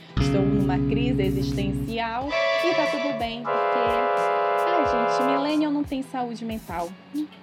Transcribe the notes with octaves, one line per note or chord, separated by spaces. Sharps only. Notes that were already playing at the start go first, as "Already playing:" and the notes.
B1 C#3
C#5 D5 E5 B5 D6
G#4 B4 C5 D5 E5 F5